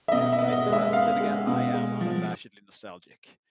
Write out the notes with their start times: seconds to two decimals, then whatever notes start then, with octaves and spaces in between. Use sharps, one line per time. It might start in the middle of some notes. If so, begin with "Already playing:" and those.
0.08 E5
0.12 B2 D#5
0.32 E5
0.39 B3
0.52 D#5
0.66 G#3
0.73 E5
0.93 B3 F5
1.20 G#3
1.47 B2
1.74 G#3
2.01 F3